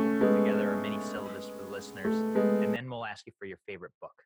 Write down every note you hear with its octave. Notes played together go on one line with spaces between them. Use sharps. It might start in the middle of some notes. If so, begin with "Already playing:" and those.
Already playing: A3 C#4
G#3 B3
A3
G#3 B3